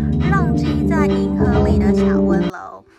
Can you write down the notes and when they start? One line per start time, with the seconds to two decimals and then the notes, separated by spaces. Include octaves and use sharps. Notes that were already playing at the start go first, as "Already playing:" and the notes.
Already playing: D2
0.08 E2
0.24 E3
0.38 A#3
0.53 D3
0.67 D2
0.81 G3
0.97 G3
1.11 D4
1.26 G3
1.40 C#2
1.55 C#2
1.70 C#2
1.85 G3
2.00 G3
2.14 D4
2.29 F3